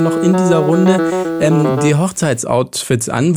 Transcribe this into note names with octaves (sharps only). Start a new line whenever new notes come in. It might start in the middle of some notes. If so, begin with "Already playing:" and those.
Already playing: E3
F#3
E3
F#3
E3
F#3
E3
D3
C3
D3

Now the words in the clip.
noch in dieser Runde ähm, die Hochzeitsoutfits an.